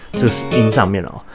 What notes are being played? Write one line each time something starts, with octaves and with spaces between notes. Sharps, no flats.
G#3 C4
C#3 A#3 F#4
F#4 A4 D5 D#5
E4 G#4 D5 F5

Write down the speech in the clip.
这个音上面了哦。